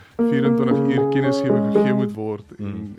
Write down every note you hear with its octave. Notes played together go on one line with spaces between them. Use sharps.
A#3
A#3
C#3
G#4
C#4
G#3
G#3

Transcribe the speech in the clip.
24 uur kennisgewing gegee moet word en mm.